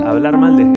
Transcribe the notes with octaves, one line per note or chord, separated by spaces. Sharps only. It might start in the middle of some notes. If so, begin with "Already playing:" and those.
Already playing: D4
C4